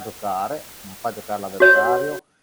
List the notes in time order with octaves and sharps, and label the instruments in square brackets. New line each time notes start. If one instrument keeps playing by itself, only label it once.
[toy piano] F#4 C#5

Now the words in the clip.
giocare, non fa giocare l'avversario,